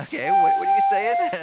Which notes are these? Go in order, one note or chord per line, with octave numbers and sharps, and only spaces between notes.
G5
G5
F5